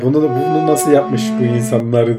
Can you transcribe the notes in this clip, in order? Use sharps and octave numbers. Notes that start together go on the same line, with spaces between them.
F#4
A3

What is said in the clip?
bunu bunu nasıl yapmış bu insanları